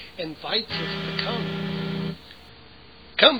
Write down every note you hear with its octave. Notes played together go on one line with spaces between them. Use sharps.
E2 G3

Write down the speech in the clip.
invites us to come. Come